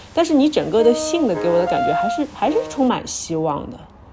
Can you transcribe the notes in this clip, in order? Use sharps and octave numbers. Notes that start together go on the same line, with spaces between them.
D#4
G#2
F5
D#3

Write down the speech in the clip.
但是你整个的性的给我的感觉还是还是充满希望的，